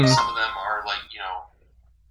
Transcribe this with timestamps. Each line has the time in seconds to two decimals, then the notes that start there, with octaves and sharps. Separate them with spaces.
0.03 D#5
0.10 A#5
0.18 C6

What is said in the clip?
think some of them are like you know